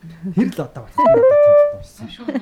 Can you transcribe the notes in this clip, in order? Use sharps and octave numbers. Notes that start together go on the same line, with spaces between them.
B5
E5
A#4
C5
D5